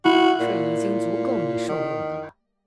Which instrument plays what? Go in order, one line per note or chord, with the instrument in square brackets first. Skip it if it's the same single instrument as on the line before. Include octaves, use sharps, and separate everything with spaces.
[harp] E4 [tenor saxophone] F#4
[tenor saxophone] A#2
D#3